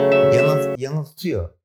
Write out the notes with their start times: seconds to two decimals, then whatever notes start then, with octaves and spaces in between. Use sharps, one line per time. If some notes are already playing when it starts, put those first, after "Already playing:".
Already playing: C#3 F#3 A3
0.12 E5
0.38 E5